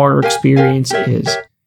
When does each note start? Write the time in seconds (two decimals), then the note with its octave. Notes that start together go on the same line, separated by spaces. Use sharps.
0.22 G4 A#4 F5 G#5
0.56 G4 A#4 F5 G#5
0.90 G4 A#4 C#5 E5
1.25 G4 A#4 C#5 E5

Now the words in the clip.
our experience is.